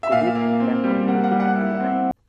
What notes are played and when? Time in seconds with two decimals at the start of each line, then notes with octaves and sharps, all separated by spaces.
0.03 E5
0.11 A#2 F5
0.35 A#3
0.60 C4
0.84 G3
1.07 A#3 F#5
1.24 F#5
1.32 G3
1.40 F#5
1.55 E4
1.80 C4